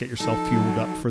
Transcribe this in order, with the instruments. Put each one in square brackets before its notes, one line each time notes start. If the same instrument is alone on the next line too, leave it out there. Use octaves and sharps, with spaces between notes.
[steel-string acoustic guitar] F3 D#4 [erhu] A4
[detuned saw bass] F#3